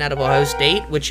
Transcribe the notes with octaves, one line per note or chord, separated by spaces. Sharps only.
A#4 B4 F#5 G5 A#5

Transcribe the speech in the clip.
out of Ohio State, which